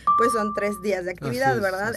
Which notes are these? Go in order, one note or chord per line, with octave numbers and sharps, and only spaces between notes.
D6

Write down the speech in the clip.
pues son tres días de actividad, ¿verdad?